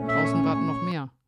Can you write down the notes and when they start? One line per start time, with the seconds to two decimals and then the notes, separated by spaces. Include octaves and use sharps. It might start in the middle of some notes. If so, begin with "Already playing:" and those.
Already playing: A#2 A3 C#4
0.08 E5
0.24 C#5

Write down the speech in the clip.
Draußen warten noch mehr.